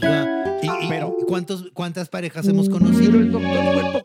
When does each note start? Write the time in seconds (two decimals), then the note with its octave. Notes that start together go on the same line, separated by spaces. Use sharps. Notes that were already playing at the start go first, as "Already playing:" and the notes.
0.02 C#4 E4 F#5 B5 G#6
0.45 G4
0.68 F4 F#4 A4
2.43 G3
2.80 F#2 F3 G#3 A#3
3.35 C#5 D5 G#5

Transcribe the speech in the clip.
sea, y, y- Pero- y ¿cuántos, ¿cuántas parejas hemos conocido? Pero el doctor cuerpo